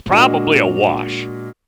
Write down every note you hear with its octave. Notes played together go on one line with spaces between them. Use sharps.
A#2 G#3 D4 F#4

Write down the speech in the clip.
probably a wash